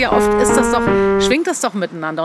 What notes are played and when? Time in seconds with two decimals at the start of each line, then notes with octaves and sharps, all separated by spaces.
0.12 G#3
0.49 A#3
0.87 G3